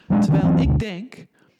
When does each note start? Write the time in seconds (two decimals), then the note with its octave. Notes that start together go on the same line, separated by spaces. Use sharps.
0.10 F#3 G#3 A#3 D4
0.29 D3 E3 C#4
0.43 E3 F#3 C4
0.65 D2 B2 D3